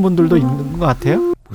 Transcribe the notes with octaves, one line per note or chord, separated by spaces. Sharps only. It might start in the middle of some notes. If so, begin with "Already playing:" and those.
C4
A#3
C4
F4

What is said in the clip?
분들도 있는 것 같아요. 뭐